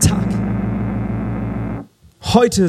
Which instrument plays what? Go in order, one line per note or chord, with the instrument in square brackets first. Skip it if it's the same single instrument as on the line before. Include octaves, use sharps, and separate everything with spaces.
[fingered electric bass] A#1 A2 F3 G3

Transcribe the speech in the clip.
Tag, heute